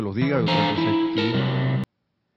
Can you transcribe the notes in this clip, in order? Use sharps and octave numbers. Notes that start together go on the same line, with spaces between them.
E3
D4 A4 C5 F5 G#5 A#5
E4
A#4 A5
C3 F#3 G3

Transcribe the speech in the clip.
los diga y otra cosa es que